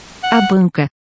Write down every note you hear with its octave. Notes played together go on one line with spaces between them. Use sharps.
F#5